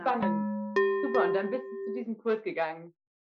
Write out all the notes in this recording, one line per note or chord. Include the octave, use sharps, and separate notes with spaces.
G#3
G4
G4